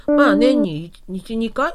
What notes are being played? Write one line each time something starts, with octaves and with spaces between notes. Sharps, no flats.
D4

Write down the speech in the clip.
まあ年に1、2回？